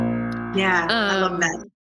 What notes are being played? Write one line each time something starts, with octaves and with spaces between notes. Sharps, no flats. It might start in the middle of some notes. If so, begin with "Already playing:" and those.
Already playing: A#1 A#2 A#3